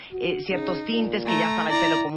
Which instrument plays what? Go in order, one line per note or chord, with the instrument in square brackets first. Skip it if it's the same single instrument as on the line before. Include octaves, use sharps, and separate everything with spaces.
[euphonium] F#4
[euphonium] C#3 [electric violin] D#4
[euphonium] A#2
[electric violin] A3 A#5
[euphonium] E4 [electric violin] D5 A#5